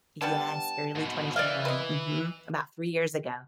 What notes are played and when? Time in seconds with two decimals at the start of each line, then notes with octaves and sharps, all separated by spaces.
0.21 G3 B3 D4 A5
0.95 G#2 B2
1.36 E3 D5 D#5 F5
1.65 B4 D#5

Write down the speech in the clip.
Yes, early 2021. Mm-hmm. About three years ago.